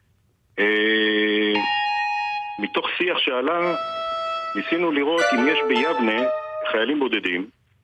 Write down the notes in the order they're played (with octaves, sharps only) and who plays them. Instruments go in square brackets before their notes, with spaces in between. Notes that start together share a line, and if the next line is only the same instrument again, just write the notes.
[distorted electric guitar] G#5 [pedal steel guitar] A#5
[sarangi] E5
[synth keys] D5 F5 D6 F#6 B6
A4
A5 E6
D#5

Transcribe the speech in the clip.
אה, מתוך שיח שעלה, ניסינו לראות אם יש ביבנה חיילים בודדים